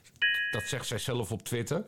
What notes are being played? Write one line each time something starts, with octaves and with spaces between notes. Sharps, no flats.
G#6 A#6 D#7 F#7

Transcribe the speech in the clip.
Dat zegt zij zelf op Twitter.